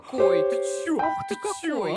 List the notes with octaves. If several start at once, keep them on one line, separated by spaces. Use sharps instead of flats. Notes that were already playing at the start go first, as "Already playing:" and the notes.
G4 C5 C#5
G5 B5